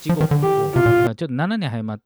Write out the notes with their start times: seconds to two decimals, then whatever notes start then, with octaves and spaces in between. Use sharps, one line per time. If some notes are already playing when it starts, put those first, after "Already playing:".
0.09 F3
0.21 D#3
0.31 D3
0.42 G4
0.75 C3 F4
0.86 A#2